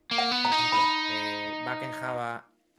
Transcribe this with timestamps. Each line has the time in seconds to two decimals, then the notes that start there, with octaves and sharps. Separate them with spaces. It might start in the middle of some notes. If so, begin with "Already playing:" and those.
0.11 A#3
0.18 F#5
0.32 B3
0.45 A#5
0.52 D#4
0.72 B5